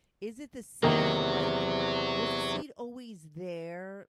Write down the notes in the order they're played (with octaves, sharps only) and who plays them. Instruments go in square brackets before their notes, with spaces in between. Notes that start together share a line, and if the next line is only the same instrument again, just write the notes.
[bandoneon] E2 C3 [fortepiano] D#3 A#3 [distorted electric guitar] F#3